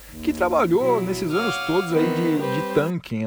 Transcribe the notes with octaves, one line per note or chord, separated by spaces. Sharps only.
D#2
B2 F#3 E4
C#5 F5 F#5 D6 D#6 F6
D#3 E3 B3 C4
G3 C4 G4 B4 C5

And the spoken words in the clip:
que trabalhou nesses anos todos aí de, de tanking,